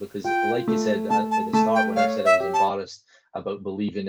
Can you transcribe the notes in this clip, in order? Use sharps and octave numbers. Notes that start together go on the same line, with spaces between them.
F4 G5
A3
A3 A5
A5
A3 A5
G5
C#5 F5
E5
G4
A5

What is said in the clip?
Because, like you said at the start, when I said I was embarrassed about believing